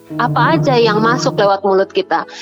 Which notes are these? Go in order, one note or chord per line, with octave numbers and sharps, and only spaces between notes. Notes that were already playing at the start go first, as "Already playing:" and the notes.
D#3
D3
D#3
F3
D3
F3
D#3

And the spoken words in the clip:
apa aja yang masuk lewat mulut kita.